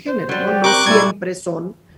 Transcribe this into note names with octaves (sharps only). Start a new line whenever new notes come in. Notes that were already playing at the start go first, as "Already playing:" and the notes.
C5
F#3 G3
G4
C4 A#4 C#6 D6 F#6
A#2 G3 E4 G#6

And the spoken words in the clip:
género, ¿no? No siempre son